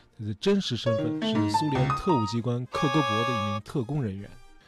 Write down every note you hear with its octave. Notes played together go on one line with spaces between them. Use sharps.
C#5
D#3
A3
G#2
A5
C#2
D#6
A#5
C#5 G#5 D6